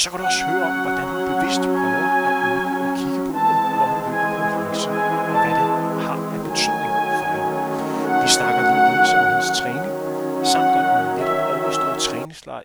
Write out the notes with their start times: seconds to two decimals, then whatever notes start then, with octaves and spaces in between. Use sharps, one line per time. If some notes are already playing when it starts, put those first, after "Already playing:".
0.21 F#3 C#4 F#5
0.60 F#5
1.00 F#5
1.78 G#5
3.36 E3 G#3 C4 A5
4.14 G#5
4.93 G#5
5.32 A5
6.50 D#3 F#3 A3 C#4 G#5
8.08 F#5
9.65 D#3 F#3 C#4
10.43 F#5
11.23 E5
11.62 E5